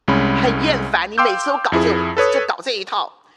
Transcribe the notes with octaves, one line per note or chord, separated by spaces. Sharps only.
C2 G#3 C#4 B5
F5 G5 C6 D6 E6 G6
F2 E4 G#4
A4 B4 C#5 D#6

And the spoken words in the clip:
很厌烦？你每次都搞这种，就搞这一套。